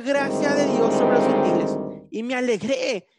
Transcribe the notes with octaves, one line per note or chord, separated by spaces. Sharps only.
D2 A2 D#3 G3 G#3 C4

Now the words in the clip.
gracia de Dios sobre los gentiles y me alegré